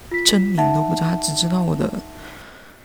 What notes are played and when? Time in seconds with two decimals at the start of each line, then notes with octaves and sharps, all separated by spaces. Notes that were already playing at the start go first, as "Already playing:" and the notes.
0.11 F4 B6
0.58 D#4 E5 F#5 A5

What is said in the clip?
真名都不知道，他只知道我的，